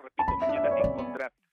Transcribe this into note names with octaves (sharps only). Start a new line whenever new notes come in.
A5
C#4 B5
E5
D4
E5
D5
C#5
C#4 D5
B3